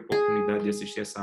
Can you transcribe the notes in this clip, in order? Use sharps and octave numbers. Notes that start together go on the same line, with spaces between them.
G#4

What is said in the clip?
oportunidade de assistir essa